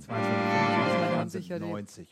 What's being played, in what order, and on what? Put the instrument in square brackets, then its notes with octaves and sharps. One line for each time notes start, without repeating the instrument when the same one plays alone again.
[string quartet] A2 G3 A#3 D4 F4
A4
C5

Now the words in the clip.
22, 25 Gut, ich meine, waren, sind ja die- 90.